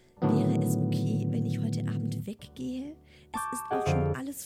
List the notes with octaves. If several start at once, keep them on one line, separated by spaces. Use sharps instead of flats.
A2 D3 D#3 F#3 B3
A5 C#6 D6 G6
G4 G#4 D#5 F#5 G5
F2 D3 C5 F5 D7